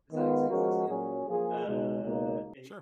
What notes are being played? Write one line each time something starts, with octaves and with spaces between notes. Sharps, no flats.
D#3 G#3 B3 F4
F3 G#3 C#4 F#4 A#4
A#2 F#3 C#4 G#4
F3 A#3 F4 G#4
C#2 B2 G#3 D#4
C#2 B2 A#3 D#4